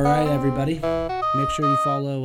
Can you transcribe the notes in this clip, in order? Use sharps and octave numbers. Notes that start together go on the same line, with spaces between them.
B3
C4
E3
F#4
D#5
D#5